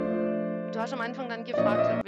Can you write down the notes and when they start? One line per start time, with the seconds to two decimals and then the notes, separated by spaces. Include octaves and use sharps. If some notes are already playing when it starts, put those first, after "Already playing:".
Already playing: F3 A3 D4 C5 D5
1.54 D5
1.57 A#2 F3 A#3 D4 C#5 D#5
1.75 D#5
1.78 D5 E5